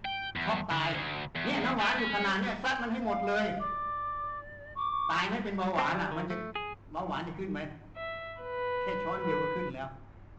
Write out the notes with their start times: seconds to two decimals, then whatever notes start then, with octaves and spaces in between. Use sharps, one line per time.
0.05 G5
0.36 E2
0.72 D3
0.94 D2
1.35 E2
1.80 A3
1.98 C#4
3.05 F5
3.60 D5 D6
4.76 C#6 D6
4.92 C#6
5.78 C4
5.94 G3
6.12 D#3
6.30 A3
6.55 G#4
7.97 E5
8.42 B4
9.20 B4